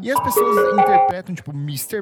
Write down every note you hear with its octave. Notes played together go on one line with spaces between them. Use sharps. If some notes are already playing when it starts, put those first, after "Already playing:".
B5
G#4
C5
G5